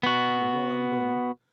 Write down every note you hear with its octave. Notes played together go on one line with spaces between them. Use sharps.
B3 F#4